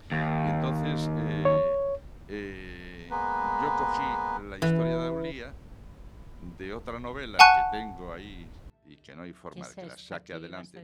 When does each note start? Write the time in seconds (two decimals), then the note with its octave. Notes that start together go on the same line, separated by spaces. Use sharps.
0.11 D#2
1.45 C#5
3.11 G#3 A#3 B3 B4
4.62 E3
7.39 F#5 G#5 A5 C#6 F#6